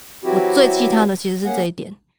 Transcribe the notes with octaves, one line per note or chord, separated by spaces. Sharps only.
E3 F#3 C4 E4 F#4 G4
A#3 C#4 G#4 F#5